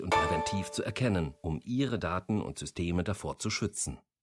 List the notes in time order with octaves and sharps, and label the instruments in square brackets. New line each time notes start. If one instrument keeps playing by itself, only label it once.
[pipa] A4 D5 A5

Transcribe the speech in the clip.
und präventiv zu erkennen, um ihre Daten und Systeme davor zu schützen.